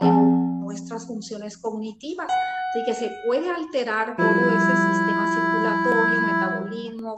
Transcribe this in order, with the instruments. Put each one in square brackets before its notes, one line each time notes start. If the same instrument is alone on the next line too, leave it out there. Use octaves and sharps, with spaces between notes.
[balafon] F3 C4 G#4 F#5 G#5
[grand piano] F#5
[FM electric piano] F3 G3 [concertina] E4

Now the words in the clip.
en nuestras funciones cognitivas. Así que se puede alterar todo ese sistema circulatorio, metabolismo,